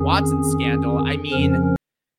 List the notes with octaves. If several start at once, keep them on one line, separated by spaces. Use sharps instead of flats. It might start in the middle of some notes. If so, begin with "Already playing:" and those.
Already playing: F2 D#3 C#4 G#4
F2 C#3 F3 C#4 A#4